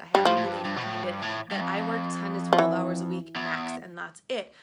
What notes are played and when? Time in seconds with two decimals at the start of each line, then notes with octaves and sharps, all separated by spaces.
0.15 G2 G3
0.25 A2 F3
0.38 A2
0.46 G2
0.65 G2
0.77 B2
0.83 A2
1.04 G2
1.22 A2
1.52 G2
1.61 F2
2.53 F3
2.58 E3
3.36 E2